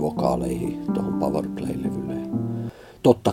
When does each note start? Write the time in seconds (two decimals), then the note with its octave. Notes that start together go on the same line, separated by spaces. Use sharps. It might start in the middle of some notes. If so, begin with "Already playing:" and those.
Already playing: A#3 A#4
0.17 F3
0.40 E4
0.65 D4
0.88 G3
1.13 D4
1.36 D4
1.60 C3
1.85 G3
2.08 E4
2.33 A#2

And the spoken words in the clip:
vokaaleihin tuohon Powerplay-levylle. Ja totta